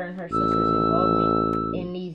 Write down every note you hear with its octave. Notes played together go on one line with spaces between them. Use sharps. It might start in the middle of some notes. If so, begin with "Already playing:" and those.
A1 E6